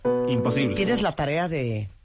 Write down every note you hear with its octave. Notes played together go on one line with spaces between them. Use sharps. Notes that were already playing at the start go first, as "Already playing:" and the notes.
B2 B3 B4
A3 D4
B2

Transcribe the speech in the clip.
Imposible. ¿tienes la tarea de,